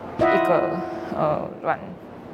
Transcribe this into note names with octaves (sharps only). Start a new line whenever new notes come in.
E4 F4 D#5 E5 F#5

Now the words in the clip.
一个呃软